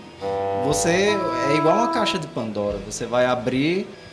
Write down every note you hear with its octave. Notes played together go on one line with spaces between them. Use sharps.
G2
E4